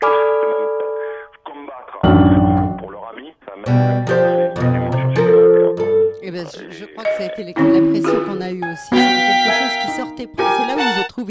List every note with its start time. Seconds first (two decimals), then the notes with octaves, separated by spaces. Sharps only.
0.02 A4 D5 G#5 B5 D6 F6
2.03 A1 F#2 D#3 D4 F#7
3.66 B2 G3
4.07 F3 G4 C5
4.56 F2 G#2 B2
4.92 C3
5.16 F3 A4 A#4
5.77 G2 A4
7.05 D#5
7.56 D#3 C4 C#4 E4
8.04 F4 G#4 B4
8.62 G#5
8.92 B3 F#4 F5 G5 B6
9.47 A#4 E5 G#5
9.88 D#4
10.38 F4 G4 A#4 G#5
10.77 A#4 F#5 A5